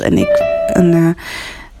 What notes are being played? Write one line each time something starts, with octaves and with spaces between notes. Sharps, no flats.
D5
D#5
E5